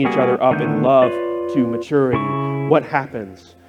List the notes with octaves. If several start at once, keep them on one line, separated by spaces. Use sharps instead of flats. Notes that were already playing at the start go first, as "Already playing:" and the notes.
G3 A#3 B3 F#4 G#4
D3 D#3 A3 B3 G6
F4 B4 C#5 D5
C#3 E4 C#6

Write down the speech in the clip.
each other up in love to maturity, what happens